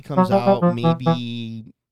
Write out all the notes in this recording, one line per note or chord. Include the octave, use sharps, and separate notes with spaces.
F#3
G3
G3
F3
E3
E3